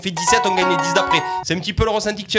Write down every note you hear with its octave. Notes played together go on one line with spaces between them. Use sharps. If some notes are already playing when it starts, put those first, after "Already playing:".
A#5
F#4 B5
A#5
G#5
C#4 A#5
A#5
F#4 B5
B5
A#5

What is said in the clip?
fait 17, on gagne les 10 d'après, c'est un petit peu le ressenti que tu